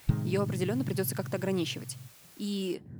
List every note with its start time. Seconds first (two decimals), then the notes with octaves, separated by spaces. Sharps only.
0.09 A2 C3 D#3 G#3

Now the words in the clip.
Ее определенно придется как-то ограничивать. И